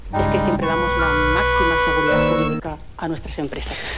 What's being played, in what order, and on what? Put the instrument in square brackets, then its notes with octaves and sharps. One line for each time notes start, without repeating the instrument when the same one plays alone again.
[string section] C#2 G2 [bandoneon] G3 G#3 D#4 [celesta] G5
[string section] B1 [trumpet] B4 [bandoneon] C#6
[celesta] D6 F6
B5 D6
[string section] D#3 A#3 E6 [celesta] C5 D5 F#6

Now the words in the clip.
es que siempre damos la máxima seguridad jurídica a nuestras empresas.